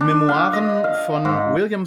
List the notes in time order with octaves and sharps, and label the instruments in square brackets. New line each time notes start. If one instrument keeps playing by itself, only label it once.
[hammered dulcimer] D4
F5
D#5
F5
G#2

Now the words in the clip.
Memoiren von William